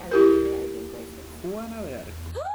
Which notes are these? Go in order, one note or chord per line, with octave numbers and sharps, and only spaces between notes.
E4 G4 A#4